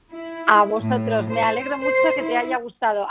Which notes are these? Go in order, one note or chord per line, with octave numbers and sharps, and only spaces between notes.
E4
A2
C5
C5
E4